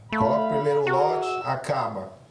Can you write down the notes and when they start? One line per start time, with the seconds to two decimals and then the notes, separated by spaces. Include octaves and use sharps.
0.12 A3 F5 B5
0.87 F#4 G#4 A#4
1.24 E6